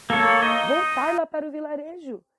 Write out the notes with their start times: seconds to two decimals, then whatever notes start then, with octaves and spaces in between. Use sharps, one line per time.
0.10 A#3 A4 C#5
0.42 D#4 D#5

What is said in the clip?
Voltar lá para o vilarejo,